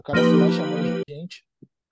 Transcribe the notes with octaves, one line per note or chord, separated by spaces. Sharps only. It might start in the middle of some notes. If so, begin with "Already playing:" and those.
F3 A#3 D#4 G4 B4